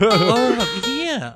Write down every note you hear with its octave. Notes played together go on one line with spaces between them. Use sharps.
G#4
A4
A#4
A#4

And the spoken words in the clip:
เออแบบเฮี้ย